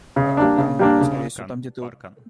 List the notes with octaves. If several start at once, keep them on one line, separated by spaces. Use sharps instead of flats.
C#3
G3 A#3 D4
C#3
G3 A#3 D4
C#3